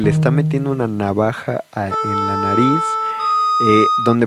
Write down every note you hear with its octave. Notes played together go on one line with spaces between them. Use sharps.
D#3
A4
D#6